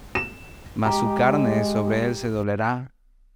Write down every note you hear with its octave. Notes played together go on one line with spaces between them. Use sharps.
E7
G#3 G4 A#5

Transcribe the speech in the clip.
Mas su carne sobre Él se dolerá